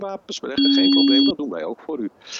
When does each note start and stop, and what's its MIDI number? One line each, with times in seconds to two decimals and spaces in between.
0.58 1.30 61